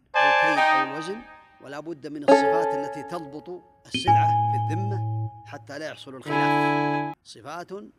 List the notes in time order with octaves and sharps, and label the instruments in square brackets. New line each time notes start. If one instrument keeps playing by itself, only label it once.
[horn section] C5 D5 G#5 A5
D#4 G5
[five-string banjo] C#4 A4
[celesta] D#7 G7
[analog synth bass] A2 [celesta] G#5
[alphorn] D3 [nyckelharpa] E4 G#5